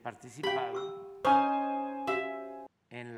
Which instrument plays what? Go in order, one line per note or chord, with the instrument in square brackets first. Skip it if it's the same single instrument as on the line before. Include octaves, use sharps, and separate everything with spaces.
[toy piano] G4 F5 [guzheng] G5 B5
[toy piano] G4 C#6 E6
[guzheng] C#4 D#4 [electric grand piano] C5 G#5 [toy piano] D#6
[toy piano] F#4 G4 F5 [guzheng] E5